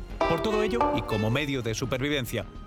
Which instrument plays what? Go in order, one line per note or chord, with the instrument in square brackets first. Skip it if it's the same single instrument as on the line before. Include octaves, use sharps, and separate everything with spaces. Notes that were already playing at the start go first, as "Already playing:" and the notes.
[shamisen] E4 [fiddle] G4
[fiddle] F#4
[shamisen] D4
[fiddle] A4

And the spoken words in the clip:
Por todo ello, y como medio de supervivencia,